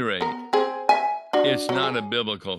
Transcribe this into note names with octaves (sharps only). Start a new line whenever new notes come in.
B3 A#4
C4 G#4
E5 G#5
D4 F#4
F#3
G#4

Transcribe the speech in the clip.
rate, it's not a biblical